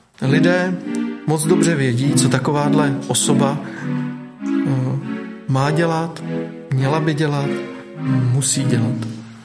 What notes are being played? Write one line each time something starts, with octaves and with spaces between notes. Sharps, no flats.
F3 G#3 C4 D#4
A#3 D4 G4
G#3 C#4 E4 G#4
C3 D#3 F#3 B3 E4
G#3 C#4 F#4
G3 A#3 C#4 E4
D3 F#3 B3
G#3 C#4 E4
F#3 A3 C#4
A3 D4 G4
E3 G#3 B3
D3 F#3 A3 D4 F#4
G#3 C4 F4 A#4 C#5
D#3 G3 C4
C#3 E3 G#3 B3 D#4